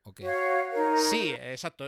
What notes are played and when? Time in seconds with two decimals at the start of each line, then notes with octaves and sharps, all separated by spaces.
0.20 F#4 C#5 F5
0.71 D#4 A#4 C#5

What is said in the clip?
¿O qué? Sí, exacto.